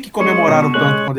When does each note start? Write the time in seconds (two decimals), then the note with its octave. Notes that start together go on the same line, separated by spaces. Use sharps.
0.20 G#3 C#4 C#6 C#7
0.48 B2
0.74 G#3 C#4 F#6 F#7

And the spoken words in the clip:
que comemoraram tanto quando